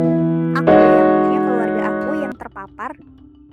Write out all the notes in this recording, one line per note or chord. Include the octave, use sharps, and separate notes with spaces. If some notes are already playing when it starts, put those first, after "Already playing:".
Already playing: E3 B3 E4
G#3 D#4 F#4 C#5